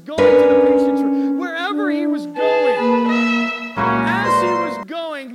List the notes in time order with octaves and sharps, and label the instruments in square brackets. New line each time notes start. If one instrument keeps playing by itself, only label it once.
[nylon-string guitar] C#4 D4 A#4 B4
[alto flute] D4
[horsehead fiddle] G#4 A5 [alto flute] B4
[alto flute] A#3 [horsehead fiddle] B4
[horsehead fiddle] E5
[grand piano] A#2 F#3 G#3 [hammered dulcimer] A#3 E4 F#4 [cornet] C#4
[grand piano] B4 D5 A#5 [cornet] C5 [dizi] C6